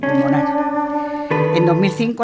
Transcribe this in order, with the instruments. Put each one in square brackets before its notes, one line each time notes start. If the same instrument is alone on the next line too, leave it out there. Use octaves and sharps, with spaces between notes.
[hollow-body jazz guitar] C#4 [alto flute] D4
[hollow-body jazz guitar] D#3 A4 B4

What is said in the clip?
pulmonar. En 2005